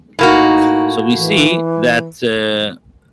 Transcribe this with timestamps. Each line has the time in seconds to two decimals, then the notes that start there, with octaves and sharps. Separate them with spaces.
0.19 A2 A#3 D#4 F#4
1.16 E3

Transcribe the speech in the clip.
So we see that uh,